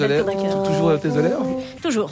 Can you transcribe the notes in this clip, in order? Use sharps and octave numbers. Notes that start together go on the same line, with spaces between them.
G3
B3
C4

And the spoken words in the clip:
comme un cœur. Toujours hôtesse de l'air Toujours.